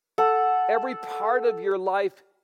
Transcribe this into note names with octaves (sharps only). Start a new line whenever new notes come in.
A4 F#5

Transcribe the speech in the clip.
Every part of your life